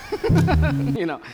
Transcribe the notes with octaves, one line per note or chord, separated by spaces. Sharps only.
G2 C3 E3 C4
D#2
C#3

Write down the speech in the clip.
you know,